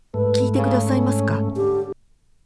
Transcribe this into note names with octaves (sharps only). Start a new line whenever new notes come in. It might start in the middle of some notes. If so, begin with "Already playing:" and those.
G#2 A3 B4
C#3
C#4
D3 G4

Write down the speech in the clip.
聞いてくださいますか。